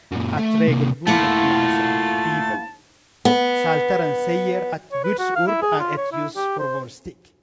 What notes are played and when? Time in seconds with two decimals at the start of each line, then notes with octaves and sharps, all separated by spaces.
0.12 F#2 A#2
0.37 A3 E5
0.68 C3 A#3
1.07 A3 A#3 E4 F4 F#5 A5
3.25 B3
4.92 C#5
5.03 B4
5.18 F#4
5.35 F5
5.47 E4
5.62 G#4
5.79 F4
5.97 C#5
6.12 E4
6.36 G4
6.59 C5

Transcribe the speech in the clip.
att regelbundet läsa Bibeln. Saltaren säger att Guds ord är ett ljus för vår stig.